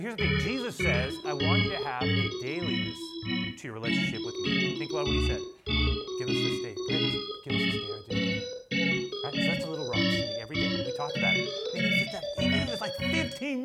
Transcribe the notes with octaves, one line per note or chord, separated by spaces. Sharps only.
E2 D3 F#3 G#4
E2 D3 F#3 F#4
G#4
E4
F#4
G#2 F#3 C#4 G#4
G#2 F#3 C#4 A4
G#4
F#4
E4
A2 F#3 B3
A2 F#3 B3
C#3 F#3 A3 C#4 E4
E4
F#4
F#4
C#3 F#3 A3 C#4 G#4
F#4
E4
F#4
C#2 B2 A3 D4
C#2 B2 A3 D4 G#4
G#4
F#4
B2 G#3 C#4 E4
F#4
B2 G#3 C#4 E4 G#4
A2 F#3 A3 C#4 G#4
A2 F#3 A3 C#4 B4
C#3 F#3 A3 C#4 B4
F#4
G#4
C#3 F#3 A3 C#4 D5
C#5
B4
A2 F#3 C#4 E4 D5
A2 F#3 C#4 E4 D5
C#5
B4
B4
C#5
C#3 F#3 A3 D5
F#4
G#4
A4
B4
C#3 F#3 A3 C#5
D5
E5
D5
F#2 C#3 F#3 B3 D5
E5
D5
C#5
F#2 C#3 F#3 B3